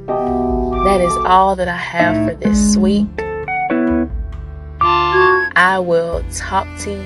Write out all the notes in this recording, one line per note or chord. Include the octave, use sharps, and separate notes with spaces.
B2 E3 G4 D#5 G5
D6
A4
A2 A#3 D#4 E5
G#3
A4
F#5
B3 E4 B4 C#5
F4 A5 D6
F#4 G#6